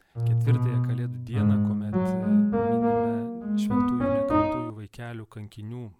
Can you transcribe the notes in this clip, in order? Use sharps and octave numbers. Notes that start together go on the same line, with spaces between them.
A#2
B2
G#2
F#3
G#3
A#3
A#3
G#3
B3
C#4
D#4